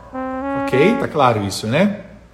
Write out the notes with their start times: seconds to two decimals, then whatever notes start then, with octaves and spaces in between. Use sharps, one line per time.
0.14 C4
0.42 C#4
0.71 C#4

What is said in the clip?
Ok? Tá claro isso, né?